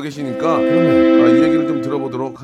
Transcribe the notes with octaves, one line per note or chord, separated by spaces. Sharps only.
C4 E4